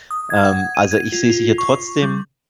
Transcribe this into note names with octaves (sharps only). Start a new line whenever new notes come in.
D#6
G#6
F#5
D#7
G#6
F4
F4
C#6
G3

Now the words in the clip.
Ähm, also ich sehe sie hier trotzdem